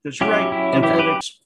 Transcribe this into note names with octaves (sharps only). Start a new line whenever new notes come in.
F#3 C#4 E4 G4
E4
E4 G4
G4 B4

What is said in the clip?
Because you're right, Okay. analytics,